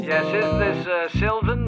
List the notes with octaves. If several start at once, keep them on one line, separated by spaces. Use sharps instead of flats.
D#3
D#3